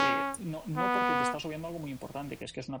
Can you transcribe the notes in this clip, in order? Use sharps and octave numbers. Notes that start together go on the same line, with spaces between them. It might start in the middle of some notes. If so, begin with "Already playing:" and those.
Already playing: C#4
B3